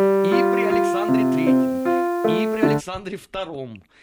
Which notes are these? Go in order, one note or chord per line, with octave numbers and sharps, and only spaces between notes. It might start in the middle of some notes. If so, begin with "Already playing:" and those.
Already playing: G3
F4
F4
C3
C4
F4
A3
D3